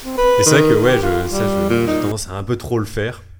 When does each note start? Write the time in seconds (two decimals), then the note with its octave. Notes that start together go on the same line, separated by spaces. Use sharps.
0.04 C4
0.17 B4
0.46 D#3
0.87 G4
1.03 F4
1.32 G3
1.69 A#2
1.87 D#4